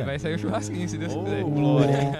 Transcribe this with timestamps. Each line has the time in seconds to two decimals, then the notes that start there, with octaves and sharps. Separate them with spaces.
0.16 G#2
1.44 D3
1.76 C#3